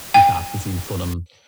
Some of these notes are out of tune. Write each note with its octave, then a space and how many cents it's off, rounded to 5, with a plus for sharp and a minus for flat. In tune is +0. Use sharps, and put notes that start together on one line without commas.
G5 +35